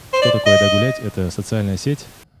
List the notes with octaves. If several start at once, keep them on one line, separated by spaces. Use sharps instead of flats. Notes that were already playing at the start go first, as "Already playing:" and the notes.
C5
D5
D#5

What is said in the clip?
Что такое «Айда гулять»? Это социальная сеть,